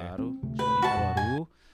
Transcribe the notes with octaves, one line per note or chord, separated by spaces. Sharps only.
C4
D2 C3 A3
B4
F#4 A5
F2 A#2
G#5